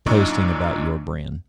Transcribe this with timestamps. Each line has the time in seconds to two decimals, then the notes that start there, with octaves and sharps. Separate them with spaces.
0.06 F#2 A#2 D4 D#4 C#6